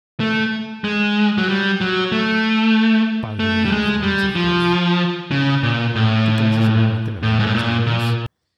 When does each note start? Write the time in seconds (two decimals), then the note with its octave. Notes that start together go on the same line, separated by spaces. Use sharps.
0.20 A3
0.84 G#3
1.38 F#3
1.49 G3
1.81 F#3
2.12 A3
3.39 A3
3.65 G3
3.72 G#3
4.03 G3
4.35 F3
5.31 C#3
5.63 A#2
5.95 A2
7.23 A2
7.40 G#2
7.46 A2
7.55 A#2
7.87 A#2